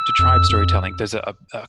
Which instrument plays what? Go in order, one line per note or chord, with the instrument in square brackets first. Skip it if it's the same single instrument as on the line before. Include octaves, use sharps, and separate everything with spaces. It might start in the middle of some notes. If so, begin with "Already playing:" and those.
Already playing: [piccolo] E6
[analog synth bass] F2
F2